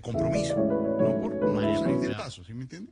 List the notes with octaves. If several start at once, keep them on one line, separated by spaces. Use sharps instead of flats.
E2 C#3 E3 A3 E5
D5
D5
A2 E3 G#3 C#4 C#5
B4
C#5
G#2 F#3 A3 C#4 C#5
D2 D3 G#3 B4
E4
F#3 B3 C#4